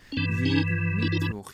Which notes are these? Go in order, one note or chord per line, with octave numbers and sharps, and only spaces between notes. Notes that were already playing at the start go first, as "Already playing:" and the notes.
C#4
G2 E3 C4 D4
C#4 D#4
D4 E4
D#4 F4
D4 E4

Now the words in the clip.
Jeden Mittwoch,